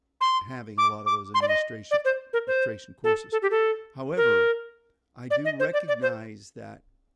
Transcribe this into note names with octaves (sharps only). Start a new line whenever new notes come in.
C6
D6
D6
C6
D5
D#5
D5
C5
A#4
C5
A4
A4
G4
A4
A#4
D5
D#5
C5
D5
D5
C5